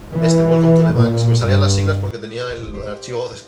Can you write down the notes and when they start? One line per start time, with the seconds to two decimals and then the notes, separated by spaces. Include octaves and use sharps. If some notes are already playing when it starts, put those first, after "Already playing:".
0.17 E3
0.95 A#2
1.44 G2